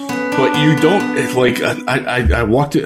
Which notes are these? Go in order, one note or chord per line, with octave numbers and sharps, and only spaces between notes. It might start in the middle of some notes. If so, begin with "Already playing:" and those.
Already playing: C#4
B3
D4
B3
B3
B3